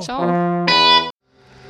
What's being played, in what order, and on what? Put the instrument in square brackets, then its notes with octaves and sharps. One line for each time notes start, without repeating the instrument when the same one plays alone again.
[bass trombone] F3
[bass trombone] E2 [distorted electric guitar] B4